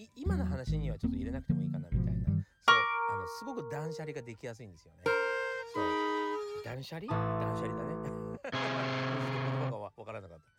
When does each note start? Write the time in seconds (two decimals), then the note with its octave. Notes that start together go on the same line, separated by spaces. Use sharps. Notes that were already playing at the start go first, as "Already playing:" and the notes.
0.26 E2 F#3
0.67 G#1 D#3
1.03 D#1 A#3 C4
1.49 D3 F3 A#3
1.92 G#1 B2 F3
2.27 G2 D#3 E3 G3
2.68 A#4 C#6 D6
5.06 A#4 C5
5.75 D#4 G#4 B5
7.08 A1 A2 E4 A5 D#6
8.53 C3 G#4